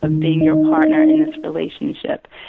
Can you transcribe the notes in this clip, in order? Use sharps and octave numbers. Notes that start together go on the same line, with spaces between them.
D#3
D#4
D#4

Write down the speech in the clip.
of being your partner in this relationship?